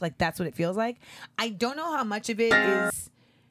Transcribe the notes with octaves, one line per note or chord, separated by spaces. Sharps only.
G#3 C4 F5 F6 A6 A#6